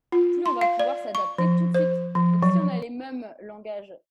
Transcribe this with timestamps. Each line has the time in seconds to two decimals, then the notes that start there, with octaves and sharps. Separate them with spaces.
0.12 F4
0.46 C6
0.61 F5
0.80 D5
1.15 C#6
1.38 F3
1.74 C5
2.15 F3
2.43 F#3